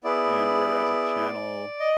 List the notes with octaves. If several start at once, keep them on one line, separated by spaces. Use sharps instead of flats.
B3 E4 G#4 D5
D#5